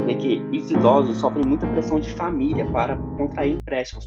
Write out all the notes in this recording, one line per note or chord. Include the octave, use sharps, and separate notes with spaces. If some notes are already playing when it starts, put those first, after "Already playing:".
Already playing: C3 D#3 G#3 C4
A#1 A2 F#3 A3 C4
B1 A2 F3 A#3
F1 E2 C3 D#3 G#3
C#3 F3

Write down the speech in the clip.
de que os idosos sofrem muita pressão de família para contrair empréstimos,